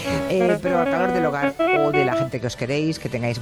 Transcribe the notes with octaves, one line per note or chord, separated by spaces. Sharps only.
C#4
A#3
G#3
C#4
B3
C#4
B3
C#4
E4
F#4
E4
F#4
E4